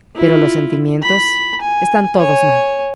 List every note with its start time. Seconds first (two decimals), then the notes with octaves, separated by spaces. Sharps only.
0.16 E4 F4
1.02 B5
1.61 G#5
2.18 C#5 G#5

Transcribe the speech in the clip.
pero los sentimientos están todos mal.